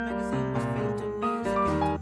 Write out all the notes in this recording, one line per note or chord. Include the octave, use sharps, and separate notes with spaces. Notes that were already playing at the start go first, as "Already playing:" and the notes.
Already playing: A#3 G6
G3
C3
A#2
G#3
G#3
A#3 D#6
G3
D6
D#3
G#5